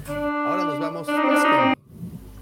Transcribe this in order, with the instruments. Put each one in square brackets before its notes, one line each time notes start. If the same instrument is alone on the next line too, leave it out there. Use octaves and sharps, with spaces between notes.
[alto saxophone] D4
D4
D#4
C4
D4
D#4
C4